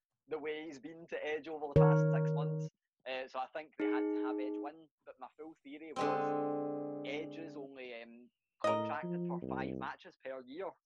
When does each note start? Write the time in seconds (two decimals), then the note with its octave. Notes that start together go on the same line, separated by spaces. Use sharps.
1.76 D#3 A#4 C#5
3.80 D#4 G#4
5.96 D3 G#3 C4
8.64 A2 A#4 D#5
9.03 F3
9.42 C2